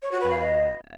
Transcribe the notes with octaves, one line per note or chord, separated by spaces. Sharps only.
C#5
F#4
B4
F5
D#5